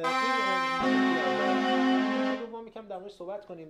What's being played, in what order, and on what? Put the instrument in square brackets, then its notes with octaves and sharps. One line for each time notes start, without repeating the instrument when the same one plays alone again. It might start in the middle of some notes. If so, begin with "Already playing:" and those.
[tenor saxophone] C4 [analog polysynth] G5
[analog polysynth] G#3 A3 C4 [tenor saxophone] F#4